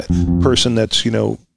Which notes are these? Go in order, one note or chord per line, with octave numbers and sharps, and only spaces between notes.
F2
F2